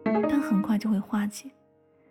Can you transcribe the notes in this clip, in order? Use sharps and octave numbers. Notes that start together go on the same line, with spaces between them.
A3
G#4
D#4